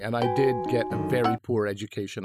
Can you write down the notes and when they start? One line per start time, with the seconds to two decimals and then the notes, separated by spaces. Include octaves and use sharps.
0.22 F#4 B4 G5 G#5
0.66 D#4
0.90 F#2 D3 D#3
1.24 C4 D#4 D5 F#5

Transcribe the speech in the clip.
And I did get a very poor education.